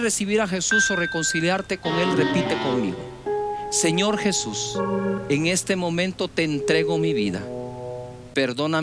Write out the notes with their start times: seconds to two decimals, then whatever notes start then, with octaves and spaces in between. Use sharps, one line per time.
0.71 G6
1.85 F#3 A#3 G#4 A4
2.04 C#4 D4 F#4
2.17 C2 D#4
2.33 C3 D5
2.46 A2 F4 G5
2.67 F#4 G4 B4
3.26 G#4
4.75 G3 A#4 C#5
6.53 G#4
7.23 B2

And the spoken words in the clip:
recibir a Jesús o reconciliarte con Él, repite conmigo. Señor Jesús, en este momento te entrego mi vida. Perdona